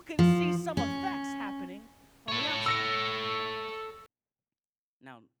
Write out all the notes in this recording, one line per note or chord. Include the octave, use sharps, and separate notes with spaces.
F3
C#4
A4 C#5
E6 A#6 C#7